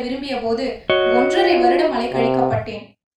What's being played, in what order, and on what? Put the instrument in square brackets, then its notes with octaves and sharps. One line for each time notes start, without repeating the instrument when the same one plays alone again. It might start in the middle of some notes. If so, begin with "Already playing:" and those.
[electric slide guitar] F#4 C#5 D#5
[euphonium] F4
C3